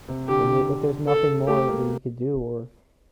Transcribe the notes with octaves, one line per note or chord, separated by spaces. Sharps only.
C3
D3 G4
D3
A4
A3 G4
A#3